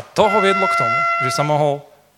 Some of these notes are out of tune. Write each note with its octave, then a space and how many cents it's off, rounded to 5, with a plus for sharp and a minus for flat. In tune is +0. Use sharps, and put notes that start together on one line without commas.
F5 -45